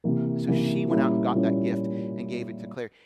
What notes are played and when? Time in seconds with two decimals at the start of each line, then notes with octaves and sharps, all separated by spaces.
0.04 C3 E3 A#3
0.47 C3 E3 A#3
0.91 A#2 G3 A#3 C#4 E4
1.34 A#2 G3 A#3 C#4 E4